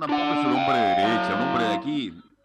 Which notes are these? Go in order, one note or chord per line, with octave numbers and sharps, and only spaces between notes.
D4 F#5
F5 G5
F#3 F5